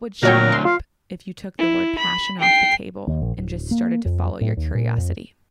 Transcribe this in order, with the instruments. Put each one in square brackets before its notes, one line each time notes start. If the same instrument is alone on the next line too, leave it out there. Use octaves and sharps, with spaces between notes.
[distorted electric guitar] D2 F#3 [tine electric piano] A#2 [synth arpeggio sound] F#4 C#5 G5 [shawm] A#4
[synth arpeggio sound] C6
[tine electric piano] F4 [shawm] F5
[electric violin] E4
B5
G5 C7
[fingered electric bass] D#2
A#1
D1
A#3
F2
A2
D#2
A#2
F2